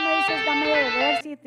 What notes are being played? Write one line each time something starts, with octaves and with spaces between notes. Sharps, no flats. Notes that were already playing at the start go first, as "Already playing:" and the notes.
Already playing: G4
A4
A4
B4
A4
F5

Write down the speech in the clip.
me dices, dame de beber si